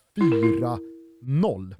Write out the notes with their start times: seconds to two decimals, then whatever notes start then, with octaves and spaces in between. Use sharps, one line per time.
0.21 E4
0.32 A#4
0.43 E4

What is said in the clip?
4 Noll.